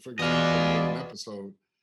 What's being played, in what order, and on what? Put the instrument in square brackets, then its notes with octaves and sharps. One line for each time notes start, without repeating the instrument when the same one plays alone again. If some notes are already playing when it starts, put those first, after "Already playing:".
[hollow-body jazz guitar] E2 [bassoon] B2 [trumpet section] F4 G#4 D5 [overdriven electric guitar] D#5 F5